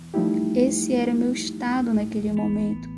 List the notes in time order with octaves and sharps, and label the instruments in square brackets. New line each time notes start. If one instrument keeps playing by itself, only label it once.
[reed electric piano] F3 G3 A3 D#4 E4 G4